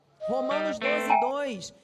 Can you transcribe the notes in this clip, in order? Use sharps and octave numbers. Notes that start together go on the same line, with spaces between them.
D#5
G3
A3 C4 B4
E5 G5 G#5 A#5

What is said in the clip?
Romanos 12, 2: